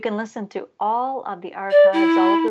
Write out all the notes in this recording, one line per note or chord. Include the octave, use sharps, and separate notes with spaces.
D5
E4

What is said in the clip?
can listen to all of the archives, all of the